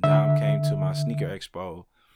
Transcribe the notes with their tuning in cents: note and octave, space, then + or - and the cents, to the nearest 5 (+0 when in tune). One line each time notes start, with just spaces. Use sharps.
D3 +0 E5 -10